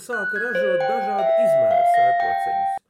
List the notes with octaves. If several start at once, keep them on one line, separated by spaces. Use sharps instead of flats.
F#6
G#6
C5
G5
E5
F5
A#6
G5